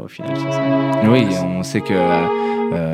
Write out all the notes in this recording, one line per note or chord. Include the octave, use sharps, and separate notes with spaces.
C#3 E4
A#3 G#4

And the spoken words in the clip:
au final sur scène. Oui, on sait que tu